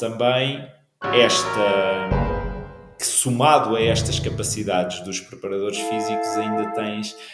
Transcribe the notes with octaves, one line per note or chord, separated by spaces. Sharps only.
A1 F#3 C#5 F#6
A#4
F#1 G#4 B4 C5
G1 E2 A2 C#3 E3
E4 A4 F5